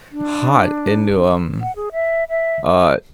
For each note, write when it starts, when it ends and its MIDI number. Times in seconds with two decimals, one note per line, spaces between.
0.12 1.17 62
1.61 1.74 78
1.76 1.89 68
1.92 2.24 76
2.29 2.57 76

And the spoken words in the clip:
hot into um uh